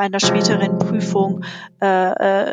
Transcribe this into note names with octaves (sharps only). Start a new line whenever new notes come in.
C3 F3 F#3 G#3 C4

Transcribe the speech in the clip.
einer späteren Prüfung äh,